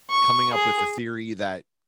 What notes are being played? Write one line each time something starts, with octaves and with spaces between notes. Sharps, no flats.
C#6
G#4